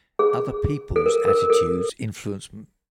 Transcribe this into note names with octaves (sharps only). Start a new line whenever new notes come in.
G#4
A4
A#4
A#4
A4